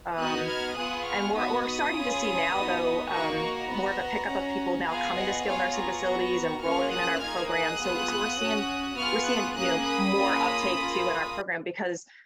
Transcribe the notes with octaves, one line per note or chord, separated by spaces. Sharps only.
B3 D#4 F#4 D#6 F#6
F6 G#6
B3 F4 G#4 D#6 F#6
C#6 F6
B3 D#4 F#4 B5 D#6
B5 D#6
C#4 F4 G#4
B3 D#4 F#4
A#3 D#4 F#4 A#5 C#6
F#5 A#5
B3 F#4
C#4 F#4
B3 F4 G#4 F5 G#5
D#5 F#5
B3 F4 G#4 C#5 F5
A#5 C#6
B3 F#4
A#3 C#4 F4 G#4 C#6 F6
D#6 F#6
A#3 D#4 G#4 F6 G#6
D#6 F#6
B3 F4 G#4
C#4 F#4
B3 F4 G#4 C#6 F6
D#6 F#6
A#3 C#4 G#4 D#6 F#6
B5 D#6
A#3 C#4 F4 G#4
A#3 F4 G#4